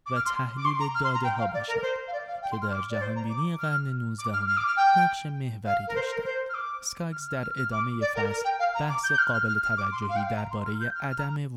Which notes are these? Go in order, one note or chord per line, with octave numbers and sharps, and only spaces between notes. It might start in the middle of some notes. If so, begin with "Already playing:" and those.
D6
F6
C6
D6
C6
A#5
F6
C6
A#5
G5
F5
D5
A#4
C5
F5
D5
F5
G5
C6
F6
D6
D5
C5
A#5
D6
F6
D6
F6
F6
D6
F6
G5
F5
A#4
C5
A#4
C5
F6
D6
F6
F6
F6
F6
D6
D5
A#4
A#4
G5
F5
A#5
D6
G6
G6
F6
F6
F6
F6
D6
C6
F5
G5
F5
A#5
C6
F6
G6
F6
F6
A#5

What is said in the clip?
و تحلیل داده ها باشد که در جهانبینی قرن 19 نقش محوری داشتند. سکاگز در ادامه فصل بحث قابل توجهی درباره عدم